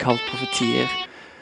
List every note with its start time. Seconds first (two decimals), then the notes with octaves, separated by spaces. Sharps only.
0.10 A4
0.28 G4
0.62 F#4